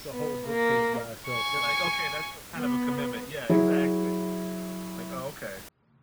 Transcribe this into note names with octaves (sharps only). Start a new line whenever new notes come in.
B3
A#3
G#5 C#6
B3
F#3 E4 G#4